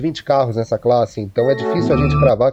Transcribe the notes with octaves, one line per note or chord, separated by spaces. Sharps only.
A3 A#6
A3 C#4 F#4 A4
A2 E3 B3
D2 D6 E6 D#7